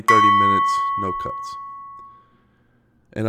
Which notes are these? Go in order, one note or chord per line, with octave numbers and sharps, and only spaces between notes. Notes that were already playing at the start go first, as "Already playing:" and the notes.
C#6 B6